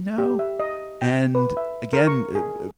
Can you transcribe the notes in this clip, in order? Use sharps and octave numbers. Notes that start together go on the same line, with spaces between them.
G4
E5
D#5
G5
B4
E5
A#4
C#6
G#4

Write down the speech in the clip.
know, and again, uh, uh,